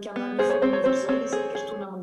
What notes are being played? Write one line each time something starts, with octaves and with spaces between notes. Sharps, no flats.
B3
G#4 C5
C#5
C4 C5
C#5
C4 C5
C4 C#5
G#4
G#4